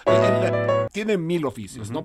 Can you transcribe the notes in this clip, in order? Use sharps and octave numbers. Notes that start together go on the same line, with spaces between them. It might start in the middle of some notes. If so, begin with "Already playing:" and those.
A2 F#3 B3 E4 C#5
D#5
D5
C#5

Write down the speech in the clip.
Él, él tiene mil oficios, ¿no?